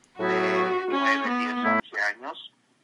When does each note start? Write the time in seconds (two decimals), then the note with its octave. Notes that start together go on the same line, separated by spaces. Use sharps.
0.17 A2 F#3 B3 E4 F#4
0.91 C#4
1.27 B3
1.64 A2 A3 E4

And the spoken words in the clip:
de 9, 10, 11 años.